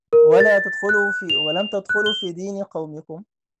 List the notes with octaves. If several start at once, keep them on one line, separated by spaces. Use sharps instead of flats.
A#4
A6
F#6
F7
F#6
G7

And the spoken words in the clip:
ولا تدخلوا في ولم تدخلوا في دين قومكم؟